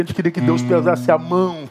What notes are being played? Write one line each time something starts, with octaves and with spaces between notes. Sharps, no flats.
B2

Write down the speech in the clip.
a gente queria que Deus pesasse a mão,